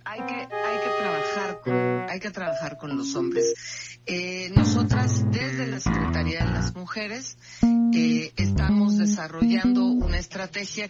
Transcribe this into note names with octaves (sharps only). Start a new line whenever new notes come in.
B3 C4
G4 G#4 D#5
B2 F#3
E5
C#4
F4
A#4
G2 A#2 A3 D4
G#2 B2 G#3
C3
A1 G2
E2
A#1 F#2
A#3
G2
D2
G#3
A#3
B3
D1